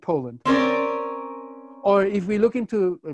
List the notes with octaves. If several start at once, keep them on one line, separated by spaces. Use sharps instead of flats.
C4 C#4 A#4 D5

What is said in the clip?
Poland. Or if we look into,